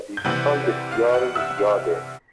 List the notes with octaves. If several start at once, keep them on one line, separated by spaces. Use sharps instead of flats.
G6
C3 E3 G3 C4 F#5 F#6
F5 F6
F#5 F#6
E5 E6
F5 F6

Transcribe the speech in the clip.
دیجیتال بسیار زیاده.